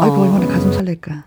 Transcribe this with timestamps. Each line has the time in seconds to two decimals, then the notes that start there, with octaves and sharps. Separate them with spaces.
0.35 F#2 C#3 G#3 B3